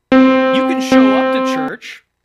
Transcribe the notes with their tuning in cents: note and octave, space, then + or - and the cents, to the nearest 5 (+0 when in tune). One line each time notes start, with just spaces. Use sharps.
C4 -5
C4 -5